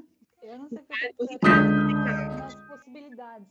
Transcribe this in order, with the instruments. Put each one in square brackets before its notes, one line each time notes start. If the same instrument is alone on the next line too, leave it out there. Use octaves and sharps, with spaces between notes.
[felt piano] C#2 D3 D#6 G6 B6